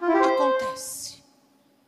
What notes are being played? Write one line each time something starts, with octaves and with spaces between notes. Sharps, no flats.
F4
E4
G4
C5